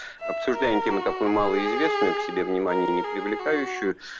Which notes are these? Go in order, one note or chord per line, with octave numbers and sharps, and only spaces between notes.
E5
A#4
F#4
G#4
A#4
G#4
F#4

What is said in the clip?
Обсуждаем тему такую малоизвестную, к себе внимание не привлекающую